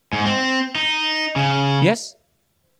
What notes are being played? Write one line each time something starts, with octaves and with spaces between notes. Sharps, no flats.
G#2
C4
D#4
C#3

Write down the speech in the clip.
Yes?